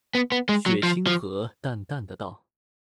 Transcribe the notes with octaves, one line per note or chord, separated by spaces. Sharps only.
B3
B3
G#3
F#3
F3
F3